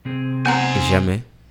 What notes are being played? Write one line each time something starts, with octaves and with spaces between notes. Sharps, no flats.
C3 C4 G#4
B3 C5 F#5 G#5 A#5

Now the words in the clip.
et jamais